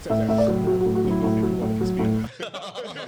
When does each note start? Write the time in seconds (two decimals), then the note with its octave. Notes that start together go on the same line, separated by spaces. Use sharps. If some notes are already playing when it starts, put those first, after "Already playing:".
0.10 A2 E5
0.28 A2 E5
0.38 D5
0.48 F#3
0.67 F#3 F#4
0.81 F#4
0.86 A2
0.95 F#4
1.05 F#3
1.10 E4
1.24 A2
1.43 F#3
1.61 A2
1.81 F#3
1.99 A2